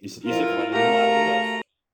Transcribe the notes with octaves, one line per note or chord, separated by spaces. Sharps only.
E4 F4 A#4
A3 F#4 G4 A#4 F5 A#5